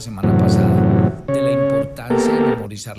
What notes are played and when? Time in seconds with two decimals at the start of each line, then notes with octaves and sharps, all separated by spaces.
0.23 F#2 A2 C3 E3 F#3
1.28 C#3 C#5
2.10 A#3 B3 G4 A4 A#4